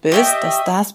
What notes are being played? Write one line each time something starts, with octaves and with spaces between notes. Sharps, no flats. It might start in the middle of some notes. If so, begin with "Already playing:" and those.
G4 C#5 D#5 E5 G5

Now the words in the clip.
bist, dass das